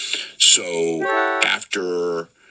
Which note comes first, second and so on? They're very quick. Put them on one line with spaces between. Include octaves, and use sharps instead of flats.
G4 C#5 A4 E4 F#5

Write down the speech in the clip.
So after